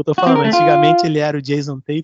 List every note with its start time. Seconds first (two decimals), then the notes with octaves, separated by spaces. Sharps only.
0.18 F#4
0.27 C4
0.36 A#4
0.44 A3
0.53 F4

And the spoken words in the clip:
Eu tô falando, antigamente ele era o Jason Tatum.